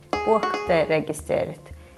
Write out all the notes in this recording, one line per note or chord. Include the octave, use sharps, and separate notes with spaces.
G#4
F#4
G#4